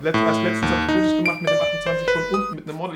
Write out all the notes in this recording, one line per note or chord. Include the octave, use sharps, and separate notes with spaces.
A2
D#2
D#4
D7
D5
C5
B4
D#6